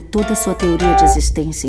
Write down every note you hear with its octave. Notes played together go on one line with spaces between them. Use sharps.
A3 A#3
A4 D5
D3 G3 G4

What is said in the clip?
toda sua teoria de existência